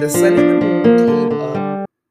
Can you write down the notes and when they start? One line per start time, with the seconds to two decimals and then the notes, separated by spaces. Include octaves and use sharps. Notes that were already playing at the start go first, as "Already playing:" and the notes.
Already playing: D4
0.14 F3
0.37 D4
0.61 F3
0.84 A#3
1.08 D3
1.31 D3
1.55 G3